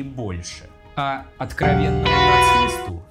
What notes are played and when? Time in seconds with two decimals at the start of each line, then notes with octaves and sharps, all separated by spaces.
1.62 B1 E2 F#3 G4 F5 F#5
2.07 F4 F#4 B4